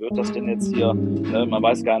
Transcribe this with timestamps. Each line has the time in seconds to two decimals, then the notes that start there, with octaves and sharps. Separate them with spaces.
0.10 G#3
0.27 G#3
0.44 G#3
0.61 G3
0.78 G#2
0.95 C#4
1.12 E3
1.30 A#3
1.46 E3